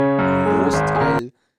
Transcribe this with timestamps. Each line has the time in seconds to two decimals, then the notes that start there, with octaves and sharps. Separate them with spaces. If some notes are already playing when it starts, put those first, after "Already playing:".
Already playing: C#3 C#5
0.19 F#2
0.46 G#3
0.73 G#1
0.96 G#4
1.01 C#3 A#4